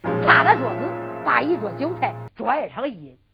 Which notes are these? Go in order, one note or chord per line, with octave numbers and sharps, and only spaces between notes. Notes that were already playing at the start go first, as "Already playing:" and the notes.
B1 A#2 F3 G#3 C#4
E5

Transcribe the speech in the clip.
擦了桌子，把一桌酒菜。桌案上一